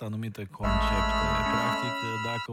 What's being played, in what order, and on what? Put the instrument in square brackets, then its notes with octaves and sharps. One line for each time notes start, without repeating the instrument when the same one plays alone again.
[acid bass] A1 [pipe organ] G#3 A3 [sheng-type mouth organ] B5 E6 F6
[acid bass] C#4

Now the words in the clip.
anumite concepte. Practic, dacă